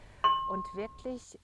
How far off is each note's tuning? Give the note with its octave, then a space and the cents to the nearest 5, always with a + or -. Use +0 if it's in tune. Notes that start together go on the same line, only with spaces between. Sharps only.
C6 +40